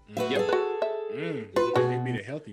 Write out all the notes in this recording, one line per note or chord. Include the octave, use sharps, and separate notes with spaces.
F#4 B4 E5
G#4 A4
F#4 B4
E5
F4 B4
B2 F#4 G#4